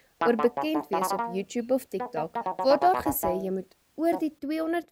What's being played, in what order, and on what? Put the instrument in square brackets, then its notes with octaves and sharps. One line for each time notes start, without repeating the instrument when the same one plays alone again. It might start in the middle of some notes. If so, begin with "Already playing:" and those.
[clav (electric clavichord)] E3
D3
C#3
D3
E3
F#3
G3
A#3
B3
A#3
A#3
F#3
F#3
E3
C#3
B2
C#3
E3
F#3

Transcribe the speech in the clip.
oor bekend wees op YouTube of TikTok, word daar gesê jy moet oor die 200